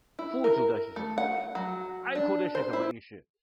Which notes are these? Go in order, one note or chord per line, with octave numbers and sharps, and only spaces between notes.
E4
A#4
A3
F#5
F#3
D4
C5
E4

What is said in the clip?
富足的是什么意思？哀哭的是什么意思？